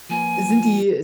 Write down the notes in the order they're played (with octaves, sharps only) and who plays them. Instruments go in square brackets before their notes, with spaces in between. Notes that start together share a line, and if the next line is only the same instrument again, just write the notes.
[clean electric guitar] F3 A#3 F4 B4 [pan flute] G#5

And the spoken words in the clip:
sind, die,